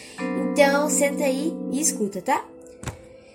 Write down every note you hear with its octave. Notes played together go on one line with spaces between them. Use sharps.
F#3 B3 C4 D4 A#4 C5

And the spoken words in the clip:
Então, senta aí e escuta, tá?